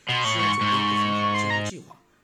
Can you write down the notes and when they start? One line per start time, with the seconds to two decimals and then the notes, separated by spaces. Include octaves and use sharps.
0.08 B2 C6
0.24 A2 C#6
0.39 G#2 C#6
0.61 G#2
1.34 C6
1.50 A#5